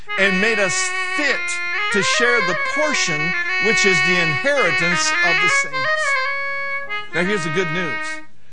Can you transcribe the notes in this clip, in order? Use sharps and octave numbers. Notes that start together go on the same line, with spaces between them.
G#4
F4
F#4
F#4
F4
F#4
G#4
A#4
C5
D#5
C#5
C5
D#5
C#5
C5
C#5
C5
F#4
F#4
F#4
F4
F4
F#4
G#4
F#4
F4
D#4
D#4
F4
F#4
G#4
C#5
C5
D#5
D#5
C#5
C5
C#5
G#4
F4
D#4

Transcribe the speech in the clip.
and made us fit to share the portion which is the inheritance of the saints. Now, here's the good news